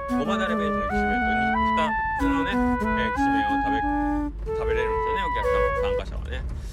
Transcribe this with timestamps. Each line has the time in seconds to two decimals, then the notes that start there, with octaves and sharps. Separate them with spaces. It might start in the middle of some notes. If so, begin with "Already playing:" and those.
Already playing: C#5
0.09 B3
0.24 A3 D5
0.47 A3
0.57 G#3
0.90 G#3 F#5
1.14 B3
1.22 A3
1.54 B5
1.87 A5
2.19 C#4 B4
2.51 B3 B4
2.80 G#3
2.84 A3 B4
3.16 C#4 G#5
3.49 C#4
3.65 C#4
3.81 D4
4.46 A4
4.79 B5
5.43 B4 C#5
5.76 B4